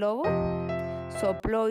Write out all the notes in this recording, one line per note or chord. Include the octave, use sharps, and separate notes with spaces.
F2 C3 F3 D#5
E5
E5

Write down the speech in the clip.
lobo? Sopló